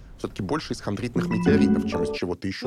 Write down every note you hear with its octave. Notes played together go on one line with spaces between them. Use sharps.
F3
B5 E7
F#2 G#3 A3 C#4 F#4 F#6
A4 D5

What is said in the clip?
все-таки больше из хондритных метеоритов, чем из чего-то еще.